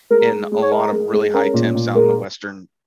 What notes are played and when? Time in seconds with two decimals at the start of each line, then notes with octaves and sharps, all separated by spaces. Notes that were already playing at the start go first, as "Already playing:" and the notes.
0.10 G#3 A#4
0.31 G#3
0.52 G#3
0.62 C#5
0.72 A#4 D#5
0.92 G#3
1.13 G#3
1.34 C#4 A#4
1.54 A#2
1.74 A#2
1.95 G#3 A#4